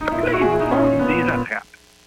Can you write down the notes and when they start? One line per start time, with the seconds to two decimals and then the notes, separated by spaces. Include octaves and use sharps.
0.01 D#4
0.12 A#2 E4
0.26 E4
0.33 F#4
0.41 A#2 G#4
0.51 E4
0.60 D#4
0.70 A#2 C#4
0.99 A#2 B3
1.28 A#2